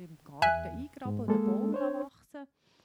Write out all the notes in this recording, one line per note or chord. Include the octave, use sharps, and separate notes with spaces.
E2 E5 G#5 F#6
G#2
G#3 A#3 A4
D4 C5 C#5